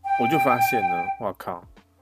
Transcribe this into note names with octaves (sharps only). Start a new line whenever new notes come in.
G5